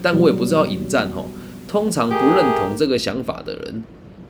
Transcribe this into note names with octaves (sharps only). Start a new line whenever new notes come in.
B2 F#3 G3
A3 G4 G#4 A#4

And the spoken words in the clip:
但我也不知道引战哈，通常不认同这个想法的人。